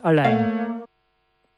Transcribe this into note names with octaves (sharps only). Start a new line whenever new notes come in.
A3 A#3 C#5 F5